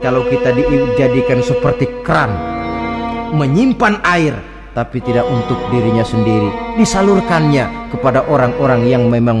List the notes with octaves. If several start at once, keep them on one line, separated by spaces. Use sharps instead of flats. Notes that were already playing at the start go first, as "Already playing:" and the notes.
Already playing: B3
E2 C#3 E3 A#3
F#2 D#3 B3
B3
B3
A#3
G#2 D#3 B3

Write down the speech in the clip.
Kalau kita dijadikan seperti keran. Menyimpan air tapi tidak untuk dirinya sendiri, disalurkannya kepada orang-orang yang memang